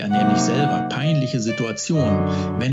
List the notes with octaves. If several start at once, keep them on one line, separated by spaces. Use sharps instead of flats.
C3 F#3 A#3 D#4 F#5
F#5
D#5
D5
F#2 D3 F#3 D#5